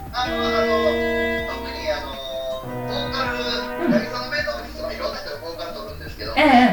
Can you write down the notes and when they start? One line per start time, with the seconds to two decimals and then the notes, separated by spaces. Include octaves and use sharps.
0.24 A#3 E4
2.63 B2 B3 D#4 B4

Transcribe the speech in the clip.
あの、あの、特にあの、ボーカル、渚のベートーベンズはいろんな人がボーカル取るんですけど、ええ。